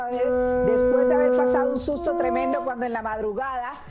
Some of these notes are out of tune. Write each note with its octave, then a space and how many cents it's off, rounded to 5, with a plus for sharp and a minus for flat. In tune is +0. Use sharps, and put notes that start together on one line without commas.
B3 +20
F4 -25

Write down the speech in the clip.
haber, después de haber pasado un susto tremendo cuando en la madrugada